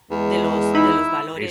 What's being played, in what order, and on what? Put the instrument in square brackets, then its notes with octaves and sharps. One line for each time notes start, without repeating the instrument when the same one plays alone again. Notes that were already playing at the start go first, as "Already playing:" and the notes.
[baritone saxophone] E2 [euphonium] G#3
[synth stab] D#4 B5 [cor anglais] E4